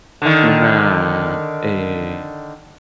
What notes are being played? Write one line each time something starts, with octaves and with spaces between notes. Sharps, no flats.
D3 D#3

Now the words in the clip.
una... Eh,